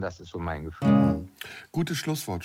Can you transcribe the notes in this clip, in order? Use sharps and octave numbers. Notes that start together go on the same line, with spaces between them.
A#2 C#3 G#3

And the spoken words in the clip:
Das ist so mein Gefühl. Mhm. Gutes Schlusswort.